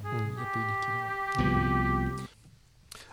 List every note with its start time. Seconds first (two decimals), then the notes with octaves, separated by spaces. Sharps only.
0.04 G#4
0.37 G4
1.38 C2 B2 F3